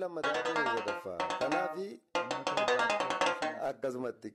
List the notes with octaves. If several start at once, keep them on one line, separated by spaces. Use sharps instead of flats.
C#3 C#4
B2 B3
B2 B3
A#3
A#3
F#3
F3
F#3
F#3
D#3
D#3
F3
F#3
F#3
G#3
B2 B3
A#3
G#3
F#3
F#3
F#3
F3
D#3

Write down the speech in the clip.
lammataa du'e sadaffaa. Kanaafi. Amma torbaatti akkasumatti.